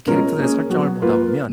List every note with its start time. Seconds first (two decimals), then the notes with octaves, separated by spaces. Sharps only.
0.06 B2 G#3 C#4 F4 A#4
0.39 A#3 C#4 G#4
0.70 F#3 B3 F#4
1.02 A#3 F4 B4